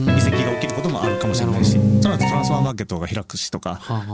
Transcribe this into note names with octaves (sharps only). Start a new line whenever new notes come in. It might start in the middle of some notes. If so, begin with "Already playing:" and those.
F#2 B2 E4 E5
E4 F#4 A4 D#5
F4 C5
C2 G#2
G3
C2 F#5 A#5